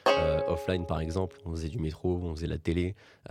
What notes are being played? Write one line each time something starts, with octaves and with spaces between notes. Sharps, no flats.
C#4 F#4 G#4 C5 C#5